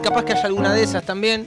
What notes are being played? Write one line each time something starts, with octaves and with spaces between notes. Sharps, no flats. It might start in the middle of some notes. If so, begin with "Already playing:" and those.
Already playing: D#2 D#3 A#3
F#5
F#5
G#2 F#3 C#4